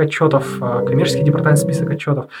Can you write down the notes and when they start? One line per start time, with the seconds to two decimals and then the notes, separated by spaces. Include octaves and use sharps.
0.23 C3 G4 A4
0.43 G3
0.64 G3 A#4
0.73 B4
0.80 G#4 A#4
0.84 C3
1.05 C3 B4 C#5
1.26 E3
1.46 G3 B4 C#5
1.67 E3